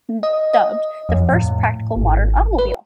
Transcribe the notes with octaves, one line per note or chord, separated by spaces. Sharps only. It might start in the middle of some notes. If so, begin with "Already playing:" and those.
D#5
D#5
F2
A2
G#1
B4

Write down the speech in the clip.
dubbed the first practical modern automobile.